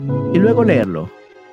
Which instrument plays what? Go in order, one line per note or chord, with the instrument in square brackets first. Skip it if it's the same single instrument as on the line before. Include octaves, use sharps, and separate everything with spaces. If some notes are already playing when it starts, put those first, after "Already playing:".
Already playing: [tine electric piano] C#3
A2 B3 B4
A2
A2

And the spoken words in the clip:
y luego leerlo.